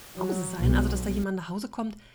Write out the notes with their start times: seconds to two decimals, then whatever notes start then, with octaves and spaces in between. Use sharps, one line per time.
0.16 F#3
0.59 B1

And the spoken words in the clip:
Hause sein. Also, dass da jemand nach Hause kommt,